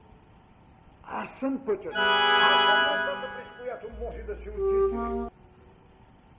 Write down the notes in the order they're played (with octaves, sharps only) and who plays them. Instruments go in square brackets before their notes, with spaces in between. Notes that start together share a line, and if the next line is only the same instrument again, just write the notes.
[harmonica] G3 B3 E5 [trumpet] G#4 [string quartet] G#5 [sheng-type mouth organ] F#6
[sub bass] A#1
[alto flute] G4
A#3